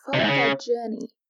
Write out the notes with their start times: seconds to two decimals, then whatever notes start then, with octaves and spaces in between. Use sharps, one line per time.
0.14 C3
0.19 F2
0.24 G#2
0.29 C#3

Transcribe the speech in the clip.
follow their journey